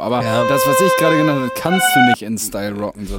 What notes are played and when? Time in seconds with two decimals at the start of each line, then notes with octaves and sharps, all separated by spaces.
0.20 C5
1.72 F#5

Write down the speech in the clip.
Aber Ja. das, was ich gerade genannt habe, kannst du nicht in Style rocken, so.